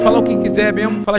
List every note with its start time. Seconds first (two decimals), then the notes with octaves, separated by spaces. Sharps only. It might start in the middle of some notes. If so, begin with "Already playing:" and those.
Already playing: A#2 D#5
0.09 C4
0.30 G3
0.53 A#2
0.75 G#3